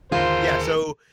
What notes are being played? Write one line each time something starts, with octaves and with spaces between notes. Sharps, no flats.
D#2 D3 D#3 F4 G#4 A#4 C5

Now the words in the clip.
Yeah, so